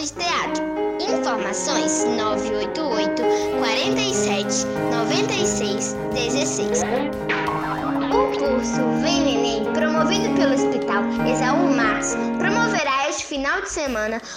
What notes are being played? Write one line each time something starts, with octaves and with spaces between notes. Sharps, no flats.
F#3
D#4
G#4
C4
F#3
D#4
G#4
C4
F#3
D#4
G#4
C4
C3
G#3
C4
D#3
C3
G#3
C4
D#3
C3
G#3
C4
D#3
D#3
C#4
G#4
A#3
D#3
C#4
G#4
A#3
D#3
C#4
G#4
A#3
D#3
C#4
F4
A#3
D#3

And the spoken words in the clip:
de Teatro. Informações 988 47 96 16. O curso Vem Neném, promovido pelo Hospital Exaú Matos, promoverá este final de semana